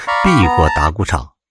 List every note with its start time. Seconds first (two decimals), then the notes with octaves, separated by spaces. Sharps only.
0.08 D5 F5 A#5 B5 C#6
0.25 G4 F5 B5 C#6
0.43 B3 A#5
0.66 A5 A#5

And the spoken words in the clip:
避过打谷场。